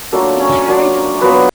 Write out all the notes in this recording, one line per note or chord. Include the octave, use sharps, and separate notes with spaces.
F#3 A3 A#3 D4 F4 A4
C#4 C#5
F#3 A#3 D4 F4
F#3 A#3 B3 D4 F4 B4